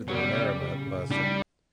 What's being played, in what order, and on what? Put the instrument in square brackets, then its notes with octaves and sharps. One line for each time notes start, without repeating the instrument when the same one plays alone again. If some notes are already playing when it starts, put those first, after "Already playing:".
Already playing: [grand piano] B3
[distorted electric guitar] F#3
[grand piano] C#3 [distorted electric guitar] G3
[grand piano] C#3
C#3
C#3
[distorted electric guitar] G3 [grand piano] D4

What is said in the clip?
to the Romero bust, it